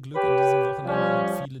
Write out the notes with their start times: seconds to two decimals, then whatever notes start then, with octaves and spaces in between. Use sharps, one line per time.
0.15 G4 B4 C#5
0.84 F3 G3 C#4